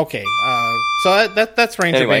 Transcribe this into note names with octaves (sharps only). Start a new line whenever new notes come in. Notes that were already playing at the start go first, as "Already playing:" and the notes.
D6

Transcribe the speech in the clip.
Okay, uh, so that, that that's Ranger Anyway.